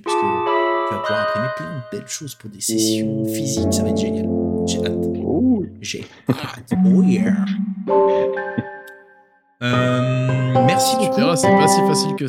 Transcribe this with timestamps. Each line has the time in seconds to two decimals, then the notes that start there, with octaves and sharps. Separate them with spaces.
0.06 F4 G#4 A5 D6
0.46 G#4 C#5 E5 B5 D6 E6
1.04 D#5 C6 D#6 F#6 G6
2.69 A2
3.57 G1 F#2 A3 C#4
4.24 F2
6.72 F#3
7.16 G3 A3
7.87 C#4 G4 C5 D5 A5 C6
8.36 G#5 G6 A6
9.73 D#5
10.29 C5
10.55 C4
11.43 G3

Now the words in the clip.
parce que tu vas pouvoir imprimer plein de belles choses pour des sessions physiques, ça va être génial. J'ai hâte. Oh. J'ai hâte. Oh yeah. Euh, merci Tu beaucoup. verras, c'est pas si facile que